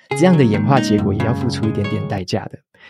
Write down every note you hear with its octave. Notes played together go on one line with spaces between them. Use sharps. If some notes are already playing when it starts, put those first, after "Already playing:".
C#3 C#4 G#4
F#3 C#4
A#3
G#2 D#3 G#3
C#4
A#3 D#4
G#3
C#2 F#2 F#3
C#3
C#2
G#3
F#3 C#5
D#3
C#3